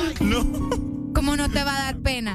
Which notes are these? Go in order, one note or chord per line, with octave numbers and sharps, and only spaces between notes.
D#1 C4 D4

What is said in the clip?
No. ¿Cómo no te va a dar pena?